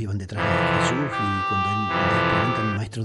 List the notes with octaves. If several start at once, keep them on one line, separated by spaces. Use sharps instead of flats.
F2 C3 E3
G4
F2 C3 E3